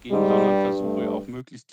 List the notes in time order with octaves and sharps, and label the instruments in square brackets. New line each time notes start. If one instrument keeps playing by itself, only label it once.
[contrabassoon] G#2 [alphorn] G3
[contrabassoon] G#2
G2
[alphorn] A3